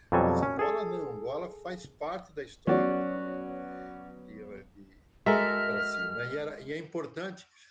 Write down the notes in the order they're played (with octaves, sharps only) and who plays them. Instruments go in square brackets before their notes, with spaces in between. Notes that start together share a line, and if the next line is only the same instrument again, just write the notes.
[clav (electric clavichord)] F2 B2 F#3 G3 A4 G#5
C#4
G#4 A4
[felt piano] F#3 B3 [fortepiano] C#4 F#4 D5
[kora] G#3 [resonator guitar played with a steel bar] F#4 A4 A#4 [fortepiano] E5 [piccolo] F6